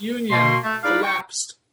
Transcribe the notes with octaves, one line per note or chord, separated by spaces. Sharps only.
B2 A#3 C6
A3
D#4 E4 G#4 B4 D5 F5
G5 C#6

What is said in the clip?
Union collapsed,